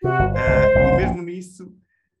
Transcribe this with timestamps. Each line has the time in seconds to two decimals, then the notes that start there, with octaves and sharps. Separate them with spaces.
0.04 C3 F#4
0.19 G1
0.33 C5
0.47 G1 C#2
0.75 F#1 C2
1.02 A#1 G2 A#2